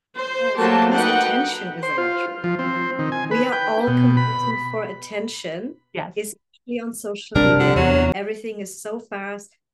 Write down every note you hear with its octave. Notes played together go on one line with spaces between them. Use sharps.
C5
F#3 A3 A#3 F#4 G4 A5
D#4 B4 F#5 G5
C5
F4
F3
C4
D#3
G#5
B4
G5
B2
B5
C3 G3 D4 A#4
D3
E2 F#3